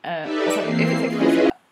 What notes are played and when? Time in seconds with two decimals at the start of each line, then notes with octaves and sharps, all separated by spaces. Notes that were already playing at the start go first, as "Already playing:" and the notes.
0.21 D#4 G4 A4 B4 D5 E5
0.62 E3 A#3 C4 C7
1.07 C#4 E4 F4 G#4 B4 D#5